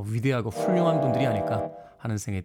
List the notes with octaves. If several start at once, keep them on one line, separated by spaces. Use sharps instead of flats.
D#3 E3 G3 A#3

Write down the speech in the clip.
위대하고 훌륭한 분들이 아닐까 하는 생각이